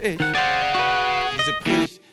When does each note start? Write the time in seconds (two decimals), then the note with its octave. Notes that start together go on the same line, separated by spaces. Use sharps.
0.20 D#3 F#5
0.35 G#4 C5 D5 F5 F#5
0.75 F#4 B4
1.39 D#5
1.66 D#2 E3 G3 E4